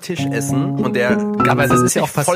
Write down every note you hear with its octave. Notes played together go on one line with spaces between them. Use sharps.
C#3
C#3
G#3
G#3
B2 E6
G6
B2 D#6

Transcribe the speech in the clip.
Tisch essen und der ganz Aber das ist ja auch passiert.